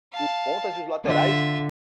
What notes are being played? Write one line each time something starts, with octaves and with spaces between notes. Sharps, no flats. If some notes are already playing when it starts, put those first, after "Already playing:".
F5 A5
D3 F4 E5